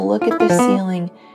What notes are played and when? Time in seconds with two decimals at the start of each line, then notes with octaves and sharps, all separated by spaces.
0.22 F4
0.31 E4
0.40 F4
0.50 F3
0.59 B3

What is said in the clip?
look at the ceiling.